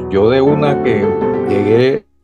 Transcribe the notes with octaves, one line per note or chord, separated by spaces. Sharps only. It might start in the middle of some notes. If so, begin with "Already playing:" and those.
Already playing: E2 B2 F#3 B3
F#2 D3 A3 C4 A4
F#4
G4
A4
B2 G3 C4 A4
G4
F#4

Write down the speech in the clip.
Yo de una que llegué